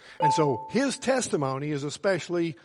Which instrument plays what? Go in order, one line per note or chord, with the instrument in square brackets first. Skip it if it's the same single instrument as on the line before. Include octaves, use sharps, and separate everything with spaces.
[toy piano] C5 A5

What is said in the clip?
And so his testimony is especially